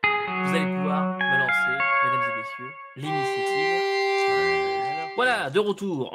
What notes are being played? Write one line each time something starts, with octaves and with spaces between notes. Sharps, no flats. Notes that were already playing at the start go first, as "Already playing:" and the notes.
G#4
F#3
G#5
F5
C#5
G4 C6